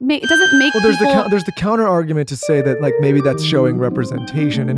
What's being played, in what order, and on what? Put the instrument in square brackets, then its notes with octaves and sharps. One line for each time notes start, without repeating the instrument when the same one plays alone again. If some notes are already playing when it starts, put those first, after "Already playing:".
[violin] G6
G#5
[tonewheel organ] D5
A4
A#4
G4
D6
D#3
D#4
F#3
C4
G5
D4
A3